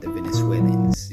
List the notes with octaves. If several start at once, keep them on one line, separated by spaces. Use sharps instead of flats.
E4
A#2
F#3